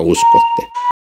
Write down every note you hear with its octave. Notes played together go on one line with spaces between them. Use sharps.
A#5
B5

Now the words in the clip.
uskotte.